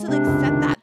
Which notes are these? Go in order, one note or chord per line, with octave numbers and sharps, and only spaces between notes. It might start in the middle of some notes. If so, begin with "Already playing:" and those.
Already playing: G#3
C3 D4
C#2
D#3